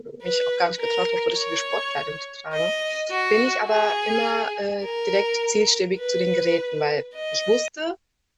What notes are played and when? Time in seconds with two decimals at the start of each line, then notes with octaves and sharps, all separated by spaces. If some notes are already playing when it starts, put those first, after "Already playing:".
0.22 B4
0.79 A#4
1.37 C#5
2.53 D#5
3.11 F#4
3.68 G#4
4.84 A#4
5.99 B4
7.14 D#5